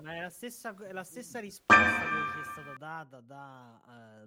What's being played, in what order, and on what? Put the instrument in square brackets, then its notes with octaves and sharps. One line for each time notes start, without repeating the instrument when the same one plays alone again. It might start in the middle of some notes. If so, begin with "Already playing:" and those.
[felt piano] D6 G6 A6 D7